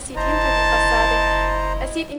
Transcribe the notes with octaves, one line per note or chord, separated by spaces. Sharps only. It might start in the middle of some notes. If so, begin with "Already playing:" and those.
F#1 E4 C5 D#5 A5 A#5